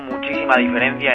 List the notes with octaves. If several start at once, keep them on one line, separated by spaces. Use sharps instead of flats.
C#4
E4
B3
B2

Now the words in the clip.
muchísima diferencia